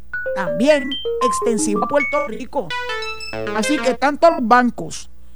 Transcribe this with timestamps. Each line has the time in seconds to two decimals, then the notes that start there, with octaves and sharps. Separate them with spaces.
0.13 F#6
0.26 C5
0.47 D5
0.70 B6
0.92 G7
1.05 A#4
1.21 C6
1.42 G#4
1.59 D#4
1.76 D6
2.00 C#7
2.70 B4
2.89 A4
3.02 E6
3.20 E7
3.33 A2
3.47 G#3
3.63 C5
3.78 A#3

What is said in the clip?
también extensiva a Puerto Rico. Así que tanto los bancos